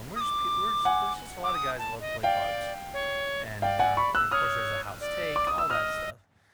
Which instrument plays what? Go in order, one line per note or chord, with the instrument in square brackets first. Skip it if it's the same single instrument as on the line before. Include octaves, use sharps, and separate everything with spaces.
[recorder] D#6
D6
[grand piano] F#5 G#5
[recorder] D6
D#6
A5
D#5
[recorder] D5 [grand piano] F5 G5
[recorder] C#5
[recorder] D5 [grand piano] F5 G5
[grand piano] F#5 G#5
B5 C#6
E6 F#6
[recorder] C#5 [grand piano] D#6 F6
[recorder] D5
[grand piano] D6
D#6
E6
[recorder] D#5 [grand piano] D#6 F6